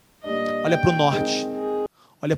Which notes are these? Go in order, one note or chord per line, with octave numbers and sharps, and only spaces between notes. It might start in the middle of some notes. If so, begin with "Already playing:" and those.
A#2 G3 D4 D#5
G5
D#3 G#3 C4 D#4
G#4